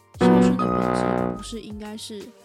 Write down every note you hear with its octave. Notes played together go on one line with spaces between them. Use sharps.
A#2 F#3 B3
B1 D#6